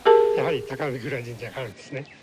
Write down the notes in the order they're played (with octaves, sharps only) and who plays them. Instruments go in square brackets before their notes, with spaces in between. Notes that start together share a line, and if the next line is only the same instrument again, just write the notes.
[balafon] G4 G#4 A#4 A5